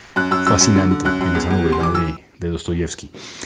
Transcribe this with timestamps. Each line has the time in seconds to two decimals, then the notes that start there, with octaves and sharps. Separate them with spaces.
0.16 F#2 F#6
0.31 F#2 E6
0.46 F#2 E6
0.61 F#2
0.76 D3
0.91 D3
1.05 F#2 F#6
1.21 F#2
1.35 E2
1.50 E2
1.65 C3
1.72 C6
1.80 E3 D6
1.94 E3 E6